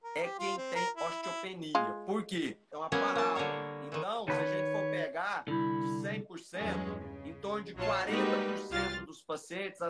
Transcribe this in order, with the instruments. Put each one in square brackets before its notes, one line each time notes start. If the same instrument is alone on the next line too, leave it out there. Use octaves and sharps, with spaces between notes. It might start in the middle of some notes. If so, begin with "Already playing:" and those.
[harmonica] A#4
G4
F4
C4
A#4
E4
E4
[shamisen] G#3 F4
[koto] F#3 A#3 B3 C#4
A#3 A5
D3 G3 A#4 C#5 F5
D#3 E3
[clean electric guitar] D#3 B4 [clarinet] C#5
[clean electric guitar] C2 D3 [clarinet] E4
[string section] E2 G2 F#3 G#3 C#4
C#3
A#1 F#3 F4 C#5 A5
G3 G#3 A#3 D#4 F#4 B4
C2 G3 F4 F6 A6